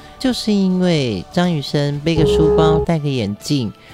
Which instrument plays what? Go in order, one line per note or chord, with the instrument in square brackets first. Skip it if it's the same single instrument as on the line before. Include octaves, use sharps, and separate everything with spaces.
[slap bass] C2 F#3 [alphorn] G#4